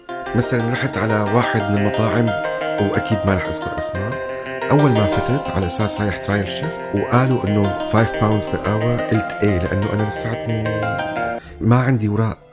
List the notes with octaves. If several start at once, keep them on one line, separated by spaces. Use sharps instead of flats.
C3 F4
C3 G4
D#4 A#4
A#3 G4
D#4 A#4
C3 A#4
D#4 A#4
C3 G4
D#4 G4
D#4 F5
C3
D#4
D#3
D#4 F5
D#3 C5
D#3 F5
D#4 G5
C4 F5
D#4 D#5
D#3 A#4
D#4 A#4
D#4 F4
D#4 D#5
C3 C5
C3 C5
C3
C3
C3 A#4
G3 G4
D#3 D#4
G3 F4
C4
C4
C4
D#4
C4
C3
F3
C3
F3 A#4
C3
C3
D#4
C4
D#3
D#4 F4
D#4
C4 G4
D#3
D#4
C4
D#3 C5
D#3 D#5
C4 D#5
D#5
C4 F5
F3 F5
C4 D#5
F3 C5
F3 A#4
F3 G4
D#3
D#3
D#3
D#3 C5
C4 F5
D#4 G5
A#2 F5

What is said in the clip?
مثلا رحت على واحد من المطاعم وأكيد ما رح أذكر أسماء. أول ما فتت على أساس رايح trial shift وقالوا إنه 5 pounds per hour قلت إيه لأنه أنا لساتني ما عندي أوراق